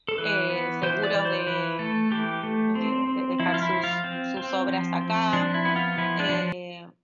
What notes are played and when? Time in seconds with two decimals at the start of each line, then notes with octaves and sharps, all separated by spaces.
0.08 A4
0.18 E3 B4
0.50 B3
0.83 E3 C5
1.03 D5
1.15 E3
1.25 C5
1.47 E3 B4
1.79 A3 A4
2.11 E3 G4
2.43 A3
2.75 C4
3.08 C4
3.40 F3 E4
3.54 F4
3.62 E4
3.73 F3
3.84 F4
4.04 C4
4.37 C4
4.68 F3
5.01 C4
5.33 F3 D4
5.54 E4
5.65 B3
5.76 F4
5.98 F3 E4
6.20 D4
6.29 F3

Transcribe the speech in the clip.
eh, seguros de, dejar sus, obras acá. Eh,